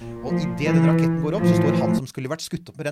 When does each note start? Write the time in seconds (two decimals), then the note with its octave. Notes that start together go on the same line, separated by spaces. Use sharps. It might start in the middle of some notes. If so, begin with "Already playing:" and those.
Already playing: A#2
0.29 F3
0.66 E3
1.38 A2 E3 F3